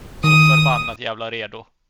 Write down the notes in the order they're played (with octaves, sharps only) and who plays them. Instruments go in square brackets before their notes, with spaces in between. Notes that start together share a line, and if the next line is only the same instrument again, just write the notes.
[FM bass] D#3 [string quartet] D#6